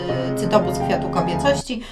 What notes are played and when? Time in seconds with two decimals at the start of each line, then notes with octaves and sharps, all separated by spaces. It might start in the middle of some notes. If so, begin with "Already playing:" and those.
Already playing: C#3
0.08 C3 D#5
0.27 G#3
0.45 F3
0.62 D2 F5
0.80 C3 G5
0.98 G#3
1.15 F3 G#5
1.33 D2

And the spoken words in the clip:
cytobus kwiatu kobiecości.